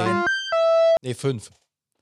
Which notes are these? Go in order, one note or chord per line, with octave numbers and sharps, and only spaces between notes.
F4
G6
E5